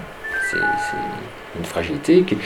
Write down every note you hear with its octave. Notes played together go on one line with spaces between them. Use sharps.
A6
G6
B6
F#6
G#5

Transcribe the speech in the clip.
C'est une fragilité.